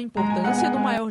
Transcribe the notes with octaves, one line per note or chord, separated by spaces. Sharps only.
G#3 A#5
G#5
B3 F#5
G#5
G#3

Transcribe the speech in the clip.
importância do maior